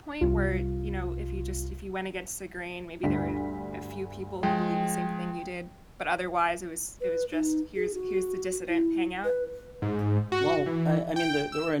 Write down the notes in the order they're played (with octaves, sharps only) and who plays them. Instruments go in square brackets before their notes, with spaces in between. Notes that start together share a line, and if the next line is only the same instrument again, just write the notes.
[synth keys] C2 F4
[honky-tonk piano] D2 G2 B6
[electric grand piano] F3 G#3 [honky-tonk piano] G5
[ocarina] B4
D#4
G#4
F#4
E4
B4
[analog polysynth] G#2
F#4
E3
G5
E6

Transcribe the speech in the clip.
point where you know if you just if you went against the grain, maybe there were a few people who believe the same thing you did, but otherwise it was it was just here's here's the dissident hangout. Well, I, I mean, there, there were a